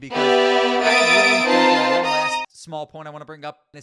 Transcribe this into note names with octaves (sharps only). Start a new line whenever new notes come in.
B3 G4 B4 D5 E5
A#3 B3 E5 D#6 A6 D7
C4 D#4 F4 B4 C5 A5
D#5 A#5 D#6 A#6